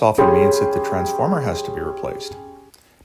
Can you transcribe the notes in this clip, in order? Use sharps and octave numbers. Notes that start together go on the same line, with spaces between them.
C#4 G4 G#4 G5 B5 C6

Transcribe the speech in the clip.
often means that the transformer has to be replaced.